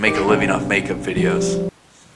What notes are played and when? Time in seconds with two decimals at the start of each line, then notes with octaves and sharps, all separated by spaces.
0.07 G#2 D#3 G4
0.28 B1 G2 C#3
1.16 F3 G3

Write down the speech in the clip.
make a living off makeup videos?